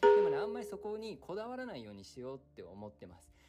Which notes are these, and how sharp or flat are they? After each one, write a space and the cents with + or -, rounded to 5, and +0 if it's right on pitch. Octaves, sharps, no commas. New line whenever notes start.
G#4 -10 B4 +0 A#5 +0